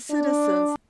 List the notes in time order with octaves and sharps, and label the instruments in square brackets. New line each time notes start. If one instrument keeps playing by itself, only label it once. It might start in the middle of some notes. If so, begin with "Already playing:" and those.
[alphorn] D4